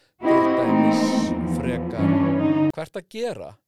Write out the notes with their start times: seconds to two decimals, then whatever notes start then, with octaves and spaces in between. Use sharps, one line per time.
0.23 C4 E4 F#4 G4 D#5
0.63 E3 A3 A#3 C4 D#4
1.22 E2 F3
1.96 G2 E3 C#4 D4
2.36 D3 D#4